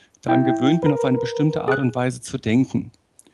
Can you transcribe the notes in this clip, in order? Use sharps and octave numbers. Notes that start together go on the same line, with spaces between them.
E4 G5
A#4 B4
G#4 F#6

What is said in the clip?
daran gewöhnt bin, auf eine bestimmte Art und Weise zu denken.